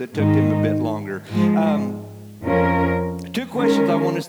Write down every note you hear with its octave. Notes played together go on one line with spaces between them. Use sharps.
G#2 D#3 G#3 D#4
G#2 F3 G#3
F2 F3 C#4 A#4
D#3 G#3 C#4 A#4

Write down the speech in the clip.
It took them a bit longer. Um, two questions I want us